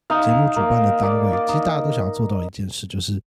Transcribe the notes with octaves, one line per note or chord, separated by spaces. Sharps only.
D#4 F5
A#3
A#3 D5
D5
D#4